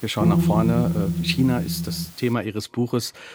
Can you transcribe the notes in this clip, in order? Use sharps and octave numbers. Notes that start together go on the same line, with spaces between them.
E2 E3 F3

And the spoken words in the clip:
Wir schauen nach vorne. Äh, China ist das Thema Ihres Buches.